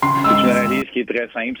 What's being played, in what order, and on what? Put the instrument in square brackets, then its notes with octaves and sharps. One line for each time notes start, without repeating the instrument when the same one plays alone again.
[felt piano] C#3 C6
G#3 E6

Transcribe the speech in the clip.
C'est une analyse qui est très simple.